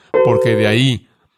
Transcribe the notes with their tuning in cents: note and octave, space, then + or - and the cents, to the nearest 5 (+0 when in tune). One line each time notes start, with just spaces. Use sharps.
F#4 +35 A4 +45 C5 -35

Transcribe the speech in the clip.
porque de ahí